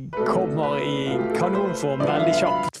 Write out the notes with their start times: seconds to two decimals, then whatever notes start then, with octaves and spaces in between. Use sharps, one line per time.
0.13 B4
0.17 C2 B2 A3 A4
0.63 B4
1.06 B2 A3 F4
1.18 G4
1.30 A4
1.42 B4
1.55 C5
2.00 G2 D3 F3 B3 D5
2.08 F5
2.16 E5
2.31 F5
2.46 B5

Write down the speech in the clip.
kommer i kanonform veldig kjapt.